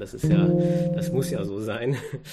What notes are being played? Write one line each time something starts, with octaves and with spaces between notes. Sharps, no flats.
D#3
F3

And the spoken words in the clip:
Das ist ja, das muss ja so sein.